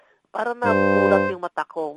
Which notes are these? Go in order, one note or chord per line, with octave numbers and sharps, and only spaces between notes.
G2 C5